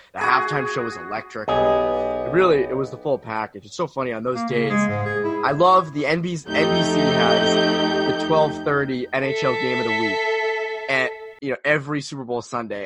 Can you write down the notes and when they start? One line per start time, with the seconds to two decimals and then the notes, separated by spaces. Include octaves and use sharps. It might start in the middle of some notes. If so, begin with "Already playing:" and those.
0.21 F#4 G#4
1.48 B1 B3 G4 G#4 D#5
4.35 A#3
4.50 C#3
4.70 G#3
4.89 G#2
5.05 G#4
5.24 E4
6.46 F2 A3 D#4 G4 G6
9.24 A4 E5